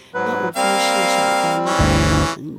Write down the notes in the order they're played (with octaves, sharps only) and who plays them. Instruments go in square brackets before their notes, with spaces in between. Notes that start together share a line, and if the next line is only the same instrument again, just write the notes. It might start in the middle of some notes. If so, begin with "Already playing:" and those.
[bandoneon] G#2 F#3 B4
[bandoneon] G3 C4 [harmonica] A#3 F5
[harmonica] E3 C#4
[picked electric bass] G1 D2